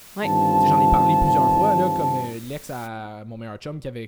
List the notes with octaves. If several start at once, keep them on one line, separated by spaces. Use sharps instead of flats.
G1 G2 D#3 C4 F4 A5